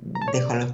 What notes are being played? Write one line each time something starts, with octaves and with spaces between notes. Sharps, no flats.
A#5
A5
C#5
D5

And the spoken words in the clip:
dejo los